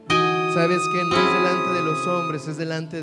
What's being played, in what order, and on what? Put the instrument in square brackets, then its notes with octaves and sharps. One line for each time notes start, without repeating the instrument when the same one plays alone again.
[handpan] E3 D#4 F#4 [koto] D#5 G5 G#5 [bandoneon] D#6
[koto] C4 C#4 E4 [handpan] F#4 G#4